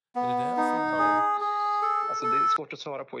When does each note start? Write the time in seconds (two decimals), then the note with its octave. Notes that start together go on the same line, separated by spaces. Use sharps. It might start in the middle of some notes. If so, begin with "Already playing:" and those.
0.15 B3
0.57 D#4
0.99 G#4
1.41 G#4
1.82 A4
2.23 A4